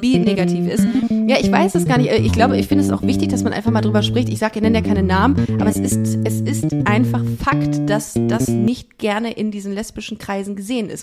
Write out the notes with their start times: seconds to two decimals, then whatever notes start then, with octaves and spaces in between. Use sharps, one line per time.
0.14 F3
0.26 G3
0.38 F3
0.79 G3
0.87 A#3
0.95 C4
1.02 A#3
1.10 A3
1.43 G3
1.74 F3
1.86 D#3
1.96 D3
2.18 A2
2.28 F2
2.38 G2
2.71 G2
3.03 G2
3.67 A2
4.63 G2
4.74 F2
4.85 G2
4.95 F2
5.37 A#2
5.48 A2
5.60 G2
5.75 G2
5.91 A2
6.63 D#3
6.72 D3
6.80 C3
6.88 A#2
7.52 D3
8.16 A#2
8.40 C3
8.48 A#2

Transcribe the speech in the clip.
Bi negativ ist. Ja, ich weiß das gar nicht. Äh, Ich glaube, ich finde es auch wichtig, dass man einfach mal drüber spricht. Ich sage, ich nenne ja keine Namen, aber es ist, es ist einfach Fakt, dass das nicht gerne in diesen lesbischen Kreisen gesehen ist.